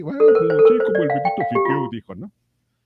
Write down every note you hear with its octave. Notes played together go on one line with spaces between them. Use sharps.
A4
C5
A#4
C5
A4
A#4
C5
D5
F5
G5
F5
G4
F4
E4